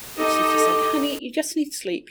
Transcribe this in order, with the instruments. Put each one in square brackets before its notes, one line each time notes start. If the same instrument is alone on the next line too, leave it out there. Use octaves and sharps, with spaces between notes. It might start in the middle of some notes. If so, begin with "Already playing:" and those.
[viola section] D#4 A4 D#5 [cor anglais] G4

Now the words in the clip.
She's just like, honey, you just need sleep.